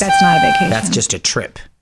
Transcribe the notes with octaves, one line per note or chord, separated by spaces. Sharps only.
G5